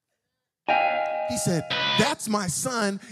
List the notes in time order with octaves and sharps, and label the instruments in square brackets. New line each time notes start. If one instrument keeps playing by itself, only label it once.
[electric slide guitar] D#5 F5 [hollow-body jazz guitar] G5 G#5
[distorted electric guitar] C#2 B4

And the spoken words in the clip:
He said, That's my son.